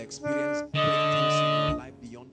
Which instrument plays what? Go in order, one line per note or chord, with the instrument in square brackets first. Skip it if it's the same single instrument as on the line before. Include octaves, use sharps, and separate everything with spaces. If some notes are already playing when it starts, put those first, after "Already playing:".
[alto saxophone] D4
[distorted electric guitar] D3 [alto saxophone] D#5